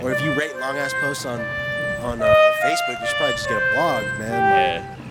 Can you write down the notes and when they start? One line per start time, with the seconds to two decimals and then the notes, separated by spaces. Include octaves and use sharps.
0.11 D5
0.54 C5
1.37 D5
2.21 D#5
2.62 F5
3.05 D5
3.47 C5
4.31 G4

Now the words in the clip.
or if you rate long ass posts on on uh, Facebook, you should probably just get a blog, man. Like, yeah,